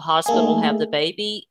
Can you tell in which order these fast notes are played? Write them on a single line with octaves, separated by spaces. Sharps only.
G#4 A#3 A4 D#4 A3